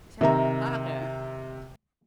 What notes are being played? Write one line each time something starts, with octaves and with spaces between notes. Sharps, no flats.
C3 D#3 E5 A#5